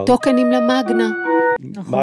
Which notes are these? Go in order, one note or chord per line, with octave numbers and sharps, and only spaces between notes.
D#5
F4 F#5
E4 B4 A#5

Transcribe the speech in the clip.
אה, טוקנים למאגנה. נכון.